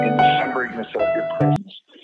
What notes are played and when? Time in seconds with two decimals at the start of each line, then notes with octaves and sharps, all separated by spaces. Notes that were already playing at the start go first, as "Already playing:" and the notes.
Already playing: D3 B3 D4 F#5
0.19 F#5
0.99 E5
1.41 D3